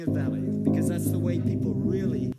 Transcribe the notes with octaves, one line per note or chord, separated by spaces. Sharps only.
G#1
G#1
G#3
G#1
G#1
G#1
B2
C2
G3
C2
B2